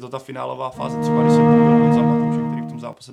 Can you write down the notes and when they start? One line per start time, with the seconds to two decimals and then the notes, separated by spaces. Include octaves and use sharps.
0.78 D#3 A#3